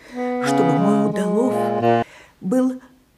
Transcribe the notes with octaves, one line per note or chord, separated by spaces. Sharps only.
B3
C#3
G#3
G#3
A#2
A#2